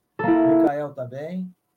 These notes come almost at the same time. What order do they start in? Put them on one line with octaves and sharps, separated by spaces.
A4 A#3 E4